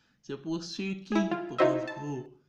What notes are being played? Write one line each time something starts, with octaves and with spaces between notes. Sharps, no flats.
E4 G#4
F4
D#4 E4 F#4 C5 D#5 E5
A5